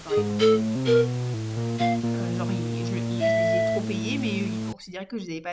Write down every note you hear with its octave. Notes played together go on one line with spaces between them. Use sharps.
G#4
G#2
A2 A4
C3
B2 A#4
A2
A#2
A#2 F5
A#2
A2 E5